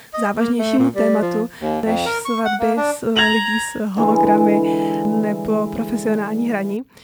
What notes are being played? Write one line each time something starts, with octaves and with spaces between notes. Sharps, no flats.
D#5
A#3
A3
A#2
G3
F3
D#2
F2
A#4
C#6
F#5
A#3
D4
A#5 G#6 F7 F#7
D3 E3 G#3